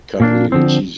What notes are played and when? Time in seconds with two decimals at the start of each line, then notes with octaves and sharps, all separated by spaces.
0.20 A#2 A#3 D4
0.52 D3 F3 C4